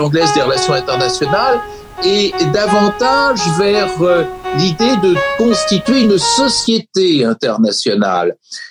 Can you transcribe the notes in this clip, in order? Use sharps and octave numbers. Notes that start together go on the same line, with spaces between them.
G#4
F#4
F#4
G#4
F#4
F#4
G#4
A#4
G#4
F#4
F#4
F#4
G#4
C#5
D#5
C#5
A#4